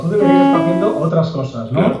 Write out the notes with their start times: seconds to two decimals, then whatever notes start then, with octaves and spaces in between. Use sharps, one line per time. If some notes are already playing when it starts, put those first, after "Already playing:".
0.21 C#4
0.54 E4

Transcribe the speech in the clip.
Tú deberías estar haciendo otras cosas, ¿no?